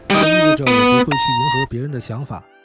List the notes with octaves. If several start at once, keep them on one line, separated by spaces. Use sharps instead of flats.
G3 D#4
D#4
B3
A#5